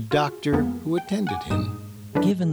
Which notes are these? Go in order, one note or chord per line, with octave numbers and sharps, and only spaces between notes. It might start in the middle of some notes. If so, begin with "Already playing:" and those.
F4 F#4
F2 F3 G#3 A#3 B3
G5
F#5 G#5 D6
G2 A#2 D#4 D#6 E7
D3 F#3 D4 E4 B4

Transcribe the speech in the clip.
doctor who attended him. Given